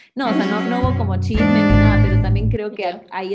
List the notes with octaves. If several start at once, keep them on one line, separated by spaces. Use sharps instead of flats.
F#3 C#4
F#2 B2
E2 G#2 D4
G#1 A2